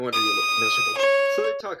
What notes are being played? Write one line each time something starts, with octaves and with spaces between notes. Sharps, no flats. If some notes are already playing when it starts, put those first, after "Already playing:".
D#6
C#5